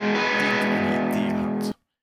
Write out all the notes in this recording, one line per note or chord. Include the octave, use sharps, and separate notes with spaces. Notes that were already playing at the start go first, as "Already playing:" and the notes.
Already playing: B2 G#3
B4